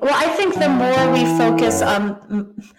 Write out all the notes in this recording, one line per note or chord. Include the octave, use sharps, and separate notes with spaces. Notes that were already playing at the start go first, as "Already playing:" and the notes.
F#3
E3
F#2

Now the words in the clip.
well i think the more we focus on